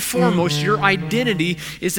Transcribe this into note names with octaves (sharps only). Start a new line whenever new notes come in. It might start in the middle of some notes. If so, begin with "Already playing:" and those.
F3
D3
D#3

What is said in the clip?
foremost, your identity is